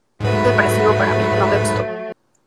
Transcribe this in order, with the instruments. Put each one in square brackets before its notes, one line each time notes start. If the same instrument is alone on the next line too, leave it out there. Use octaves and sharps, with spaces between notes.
[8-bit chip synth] G#2 B4 [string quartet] F#3 A3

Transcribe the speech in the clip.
depresivo para mí, no me gustó.